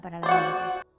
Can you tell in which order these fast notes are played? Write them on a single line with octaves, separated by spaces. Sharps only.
C5 D5 F#5 F#4